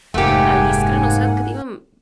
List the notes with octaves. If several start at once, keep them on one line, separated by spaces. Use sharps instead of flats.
F1 G#2 A3 A#3 G4 F#5 G#5